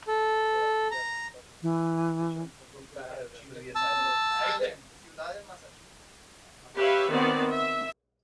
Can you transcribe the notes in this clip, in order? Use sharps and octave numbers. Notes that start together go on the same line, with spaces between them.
A4
A#5
E3
A5 E6
G4 B4 C#5 E5 F5
D#3 B3 C4 F#4 D5
E5